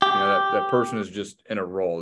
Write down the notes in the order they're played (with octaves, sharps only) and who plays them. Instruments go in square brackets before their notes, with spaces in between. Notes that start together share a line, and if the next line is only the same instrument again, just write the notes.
[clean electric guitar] G4